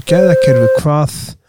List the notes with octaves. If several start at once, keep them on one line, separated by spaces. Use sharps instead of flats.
C5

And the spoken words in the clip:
gæðakerfi? Hvað,